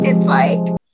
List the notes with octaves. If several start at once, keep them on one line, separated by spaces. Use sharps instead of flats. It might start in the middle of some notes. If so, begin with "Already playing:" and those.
Already playing: C3 F3 G#3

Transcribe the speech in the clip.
It's like,